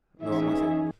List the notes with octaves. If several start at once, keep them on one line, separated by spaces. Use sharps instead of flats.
E3 C#4 D#4 G#4 E5